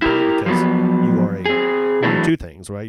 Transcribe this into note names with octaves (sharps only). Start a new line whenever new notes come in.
E4 G4 A#4
F3 F#3 B3
C4 G#4
E3 F#3 A3 D4 E4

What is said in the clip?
paid because you are a well, you're two things, right?